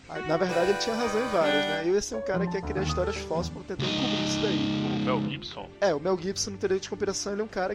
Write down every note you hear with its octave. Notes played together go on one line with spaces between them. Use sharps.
F#4
A2 C#3 F#4 B4 D5 G5
D#3 D#5
G3 D4 F#5 G5
C#5
F3
A5
D2
D#2
D#6
A4
G3
E2
C#2 D#4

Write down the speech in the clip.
Aí, na verdade, ele tinha razão em várias, né? Eu ia ser um cara que ia criar histórias falsas pra tentar encobrir isso daí. O Mel Gibson, É, o Mel Gibson no Teoria de Conspiração, ele é um cara